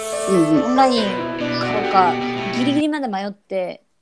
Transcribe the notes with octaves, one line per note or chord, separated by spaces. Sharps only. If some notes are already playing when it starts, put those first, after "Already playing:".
Already playing: A3
D5
E5
D5
C5
B2 B4
E4
B2 D4
B2 F#4
A4
B2 G4
B2
B2
A2
B2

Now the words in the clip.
うんオンライン買うかギリギリまで迷って